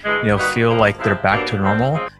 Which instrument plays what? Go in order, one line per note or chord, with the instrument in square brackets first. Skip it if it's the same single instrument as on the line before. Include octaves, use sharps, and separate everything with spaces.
[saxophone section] G2 E3 G#3
G3 A#3 D#4 F#4 B4
A2 F3 A#3
C3 F3 G#3 C4 E4
B2 F#3 A#3 D4 G4
D#2 D3 G3 C4
C#3 F3 G#3 C4